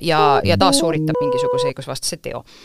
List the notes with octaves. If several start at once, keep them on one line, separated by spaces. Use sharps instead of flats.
G#4
G2
C#4
E4
D#3
B4